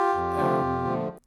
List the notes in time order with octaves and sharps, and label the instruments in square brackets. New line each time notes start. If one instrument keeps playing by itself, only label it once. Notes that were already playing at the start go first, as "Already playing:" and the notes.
Already playing: [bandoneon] F4 G4
F2
D3 F3 A3
F2
D3 F3 A3